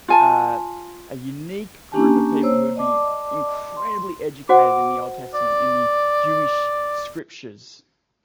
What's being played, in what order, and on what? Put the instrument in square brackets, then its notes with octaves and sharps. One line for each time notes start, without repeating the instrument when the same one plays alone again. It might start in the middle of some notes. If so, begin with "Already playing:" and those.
[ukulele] F4 G#5 A5
[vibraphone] A#3 C#4 D4 G4 G#5 A5
A#3 C5 C#5 E6
D5 D#5 A5 D6
C6
[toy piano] F#4 C5 F#5 [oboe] D6
[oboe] D5